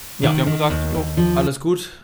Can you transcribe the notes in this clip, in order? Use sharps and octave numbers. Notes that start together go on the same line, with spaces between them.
D#3
D#3
D#2
D#2
F3